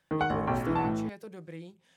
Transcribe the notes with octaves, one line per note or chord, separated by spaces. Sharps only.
D#3
F#5
A1
B1 G5
E3
A5
A2